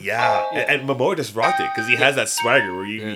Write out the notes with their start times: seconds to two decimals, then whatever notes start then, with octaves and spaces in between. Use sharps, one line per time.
0.19 C5 D#5 E5 G#5 A5 C#6
1.43 G5 D#6 G6 A#6 C#7
1.78 G6
2.38 A#5 G6 C#7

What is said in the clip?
Yeah, Yeah. And, and Momoa just rocked it because he has that swagger where you, Yeah.